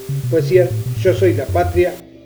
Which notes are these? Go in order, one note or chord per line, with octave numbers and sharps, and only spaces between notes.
C#3
B2
C#3
B2
A2
B2
A2
A2
G#2
F#2
F2
F2